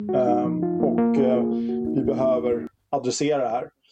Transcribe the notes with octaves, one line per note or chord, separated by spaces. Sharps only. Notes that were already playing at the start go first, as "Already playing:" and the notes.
Already playing: G#3
F#4
D#4
F3
F4
A#3
A#3
G#4
F4
A#3
F#4
D#4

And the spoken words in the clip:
um, och uh, vi behöver adressera det här.